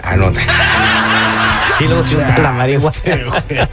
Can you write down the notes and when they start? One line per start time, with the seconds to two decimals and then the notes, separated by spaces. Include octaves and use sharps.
0.11 D#2 A#2
0.74 A2
1.85 D1 B2 C4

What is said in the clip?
Ah, no. Y luego se unta la marihuana.